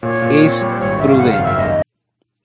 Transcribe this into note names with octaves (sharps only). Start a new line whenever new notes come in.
A#2 C#5
A#2
C4
G3
C5
G#1 C#5
G#1 E5
F5
C#3 F#5
F5
F#2
E5
D#2 D#5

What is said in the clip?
es prudente.